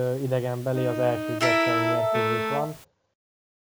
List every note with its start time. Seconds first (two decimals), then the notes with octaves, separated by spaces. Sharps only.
0.74 D#4
1.41 E4 A4 A#4 E5
2.14 A3